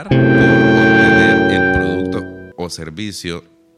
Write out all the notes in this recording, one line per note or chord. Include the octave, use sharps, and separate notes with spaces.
F#2 A2 C3 G5